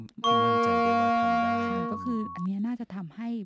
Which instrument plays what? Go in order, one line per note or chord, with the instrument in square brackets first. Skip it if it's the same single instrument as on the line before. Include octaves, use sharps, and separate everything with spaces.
[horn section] A#3 [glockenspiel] C#6